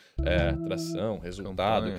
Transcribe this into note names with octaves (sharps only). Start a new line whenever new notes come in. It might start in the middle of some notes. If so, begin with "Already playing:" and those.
C#2 E4
D#4
C#2 E3 E4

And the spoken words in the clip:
é, tração, resultado, campanha.